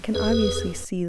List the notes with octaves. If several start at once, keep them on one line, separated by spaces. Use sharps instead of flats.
E2 G#4 B4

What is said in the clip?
can obviously see